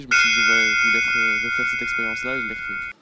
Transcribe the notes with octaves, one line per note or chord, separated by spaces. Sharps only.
F6 F#6 C7 C#7 D#7 E7